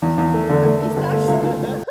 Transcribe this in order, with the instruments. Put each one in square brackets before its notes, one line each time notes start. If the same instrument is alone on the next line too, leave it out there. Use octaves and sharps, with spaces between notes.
[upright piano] E2
E2
A3
D3
A3
A3
G1
A3
C#2
C#2